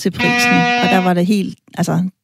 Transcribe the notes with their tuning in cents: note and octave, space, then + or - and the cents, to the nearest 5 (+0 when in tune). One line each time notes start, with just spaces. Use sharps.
B3 -35